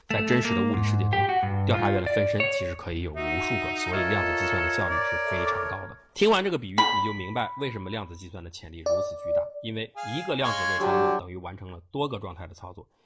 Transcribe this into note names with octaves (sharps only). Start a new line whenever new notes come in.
A3
A#3
G#2
G4
F#4
G2
F4
D5
C#5
D#4 F#4 E5
F4 A4 A#4 C#5 D#5 E5
D5
A4 E5
B5
D5
G#4 F5
G#3 C#5 F5
D3 F#3 G3 D4 G4